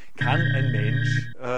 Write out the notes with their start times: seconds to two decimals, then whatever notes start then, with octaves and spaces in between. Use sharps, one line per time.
0.21 A#2 D3 G6 G#6 A#6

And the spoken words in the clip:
kann ein Mensch